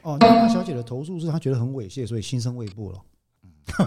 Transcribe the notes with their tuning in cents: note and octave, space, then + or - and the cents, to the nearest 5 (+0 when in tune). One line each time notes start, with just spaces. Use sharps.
A#3 -35